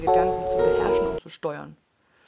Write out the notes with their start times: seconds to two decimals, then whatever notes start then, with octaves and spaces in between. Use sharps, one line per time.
0.07 F#4 A4 C#5
0.58 E2 A#4
0.84 E4 A#4